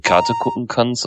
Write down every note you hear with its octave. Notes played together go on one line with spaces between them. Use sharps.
A#5